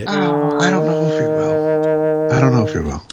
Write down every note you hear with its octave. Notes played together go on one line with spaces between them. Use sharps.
D3
D#3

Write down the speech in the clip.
it. Oh, I don't know if he will. I don't know if he will.